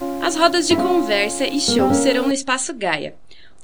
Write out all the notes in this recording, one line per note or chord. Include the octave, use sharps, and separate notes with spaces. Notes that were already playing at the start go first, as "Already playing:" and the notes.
Already playing: C#4 F4
E4
C#4 F4
A#3
C4
A#3 C#4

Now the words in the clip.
As rodas de conversa e show serão no Espaço Gaia.